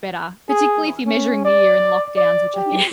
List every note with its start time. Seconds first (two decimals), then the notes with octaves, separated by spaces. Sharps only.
0.50 G#4
1.07 C#4
1.45 D5
2.17 D5
2.56 G4